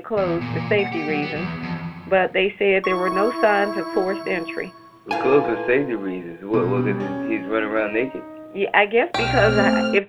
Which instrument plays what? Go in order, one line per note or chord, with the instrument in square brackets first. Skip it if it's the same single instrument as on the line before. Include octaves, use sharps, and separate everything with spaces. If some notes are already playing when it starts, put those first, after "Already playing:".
[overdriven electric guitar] E2
A#2
A#2
F#5
G4
F#3
B3
E2
F2
[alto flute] E4 [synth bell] C#6
[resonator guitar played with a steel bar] A#2 F5 [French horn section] E4 B4 [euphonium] A4 [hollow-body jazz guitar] G#5
[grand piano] B2
G3
C#4
D#4
[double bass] B1 [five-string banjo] G4 [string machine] F6
[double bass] A3 [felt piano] C4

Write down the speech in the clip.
close for safety reasons, but they said there were no signs of forced entry. We're close for safety reasons. What? What? Because he's, he's running around naked. Yeah, I guess because I- if